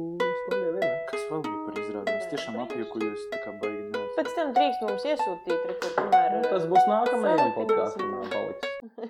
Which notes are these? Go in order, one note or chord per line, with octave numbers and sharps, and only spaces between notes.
B4
B4
E5
G#4
D#4
G#4
E5
E5
G#4
G#4
E5
G#4
B4
B4
F#5
B4
A5
B4
B4
F#5
B4
F#5
B4
A5
A4
F#4
C#5
C#5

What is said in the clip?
stundu jau vienu. Kas vēl bija par izrādēm? Es Nu, tiešām apjuku, jo es tā kā baigi neesmu. Pēc tam drīkst mums iesūtīt, re, kur tomēr. Nu, tas būs nākamajam podkāstam, jau paliks.